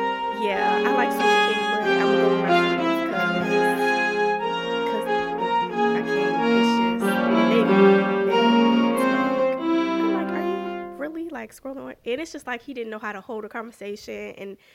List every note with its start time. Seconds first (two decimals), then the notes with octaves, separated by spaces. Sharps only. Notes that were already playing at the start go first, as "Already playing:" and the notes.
Already playing: G3 C4 A#4 A#5
0.54 G3 A#3 C#4 G#4 G#5
1.19 G#4 G#5
1.83 F3 G#3 C4 G4 G5
2.49 F4 F5
2.81 E4 E5
3.13 F3 G#3 C4 F4 F5
3.45 G#4 G#5
3.78 G#4 G#5
4.42 F3 A#3 C#4 A#4 A#5
5.07 G#4 G#5
5.40 A#4 A#5
5.72 E3 A#3 C#4 G#4 G#5
6.05 G#4 G#5
6.37 A#3 A#4
7.01 F3 G3 A#3 C#4 G4
7.34 E4
7.67 G3 G4
8.31 F3 G#3 A#3 C#4 A#4
8.97 C4 C5
9.62 G3 C4 E4
10.26 F4